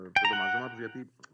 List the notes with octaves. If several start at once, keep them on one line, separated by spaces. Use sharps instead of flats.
G5
A#5
F#5